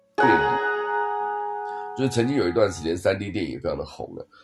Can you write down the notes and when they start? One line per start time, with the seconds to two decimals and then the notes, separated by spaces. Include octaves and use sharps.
0.18 G#4 F#5 A#5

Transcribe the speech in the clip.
电影，就是曾经有一段时间三 D 电影非常的红了。